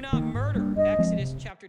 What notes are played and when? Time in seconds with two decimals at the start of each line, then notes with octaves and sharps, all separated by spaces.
0.13 D#3 A#3
0.34 G#2
0.55 G3 A#3 D4
0.76 G2 D#5
0.99 F3 G#3 C4
1.19 C3